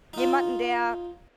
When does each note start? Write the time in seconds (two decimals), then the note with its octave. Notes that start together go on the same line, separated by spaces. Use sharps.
0.13 D#4 F4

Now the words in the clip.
jemanden, der